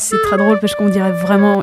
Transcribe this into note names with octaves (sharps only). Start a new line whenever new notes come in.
A4
G#4
C#5
D5
D5
C#5